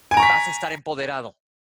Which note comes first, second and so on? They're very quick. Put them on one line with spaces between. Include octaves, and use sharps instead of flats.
G#5 D7 A#5 C#6 B6